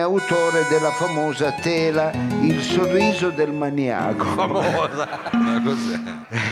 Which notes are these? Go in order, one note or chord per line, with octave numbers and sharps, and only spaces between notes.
B4 F#5
G#5
A5
G#3
A3
B2
G#3
D#5
F4
C#5
A5
A2 D#3 G3
A#3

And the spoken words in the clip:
autore della famosa tela Il sorriso del maniaco. Famosa. Ma cos'è?